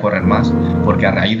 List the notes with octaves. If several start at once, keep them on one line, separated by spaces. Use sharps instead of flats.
F2 B2 D#3 A#3